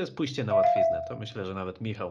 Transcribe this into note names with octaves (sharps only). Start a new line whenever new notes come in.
E5
F5
E5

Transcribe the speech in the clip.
jest pójście na łatwiznę. To myślę, że nawet Michał